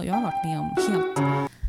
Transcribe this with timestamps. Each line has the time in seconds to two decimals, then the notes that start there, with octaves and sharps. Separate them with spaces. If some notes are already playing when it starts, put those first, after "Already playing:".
0.13 G5
0.77 F#4
1.16 C#3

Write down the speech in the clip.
Och jag har varit med om helt